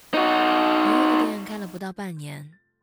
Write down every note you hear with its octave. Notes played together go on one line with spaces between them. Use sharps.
D#4 F#4